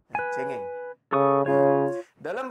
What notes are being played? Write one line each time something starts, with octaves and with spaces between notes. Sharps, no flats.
B4 G#5
C#3 A4 C#6 D#6
C#3 F4 C#5